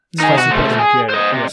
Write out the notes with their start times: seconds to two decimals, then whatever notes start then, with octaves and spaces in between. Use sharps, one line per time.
0.20 D#4 G#4
0.38 F#4
0.51 F3 A3
0.79 G#4
1.09 C5 D#5
1.32 C3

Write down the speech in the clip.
não é falamos para o surpresa. que era. yeah.